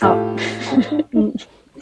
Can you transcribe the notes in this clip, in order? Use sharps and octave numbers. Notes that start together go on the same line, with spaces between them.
A2 F4 G4 A4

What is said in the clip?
Ja. mm.